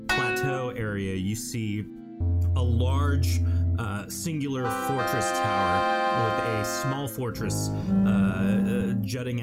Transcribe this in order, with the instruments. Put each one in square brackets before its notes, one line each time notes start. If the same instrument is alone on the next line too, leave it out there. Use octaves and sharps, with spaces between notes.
[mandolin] F#4
[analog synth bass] F2
[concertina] C4 G4 B4 [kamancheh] G5
[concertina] F4 C5 D#5
[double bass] G#1 G#2
A1 G3
A#2 G3